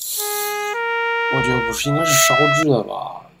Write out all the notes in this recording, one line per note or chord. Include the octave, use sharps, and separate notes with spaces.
G#4
A#4
E5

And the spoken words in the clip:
我觉得不是，应该是烧制的吧？